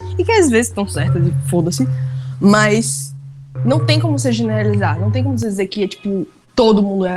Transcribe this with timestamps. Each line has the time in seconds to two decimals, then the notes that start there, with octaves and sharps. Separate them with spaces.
0.01 F#2
0.71 F2
0.83 F#2
0.95 C3
1.07 C#3
1.78 C3
2.49 C#3
3.55 C3
3.68 A#2
3.80 A#2
4.44 A#2
4.54 A2
4.62 G#2
4.98 G#2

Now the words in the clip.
E que às vezes estão certas e foda-se. Mas não tem como você generalizar, não tem como dizer que é tipo todo mundo é